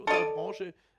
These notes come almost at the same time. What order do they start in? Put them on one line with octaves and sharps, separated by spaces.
A4 D#5 D5